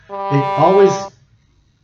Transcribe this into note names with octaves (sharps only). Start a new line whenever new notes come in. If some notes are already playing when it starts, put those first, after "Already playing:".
G3